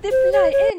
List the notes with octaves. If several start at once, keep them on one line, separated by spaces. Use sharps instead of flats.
C5
C#5
C#5